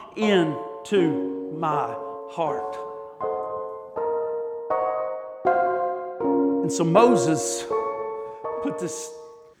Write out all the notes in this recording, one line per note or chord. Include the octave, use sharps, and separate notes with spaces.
A4 C#5 F5 C6
C#4 F#4 A#4
A4 C#5 F5 C6
A4 C#5 F#5 C6
A4 C5 D#5 F#5 C6
A#4 D#5 A5
C5 D#5 F#5 A#5 C#6
F#4 C5 F5 C6
C#4 F4 A#4
F4 A#4 C#5 F5
A4 C#5 A5 C#6
A#4 D#5 A5 C#6